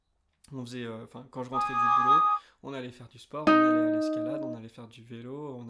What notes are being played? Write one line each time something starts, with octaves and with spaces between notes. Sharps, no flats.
G#5 D6 D#6
D#4